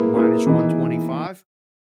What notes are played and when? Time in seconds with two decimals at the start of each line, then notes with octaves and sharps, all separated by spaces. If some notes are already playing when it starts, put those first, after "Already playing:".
Already playing: A#3 E4 G#4 B4
0.15 A#3 E4 G#4 B4
0.47 E3 B3 D#4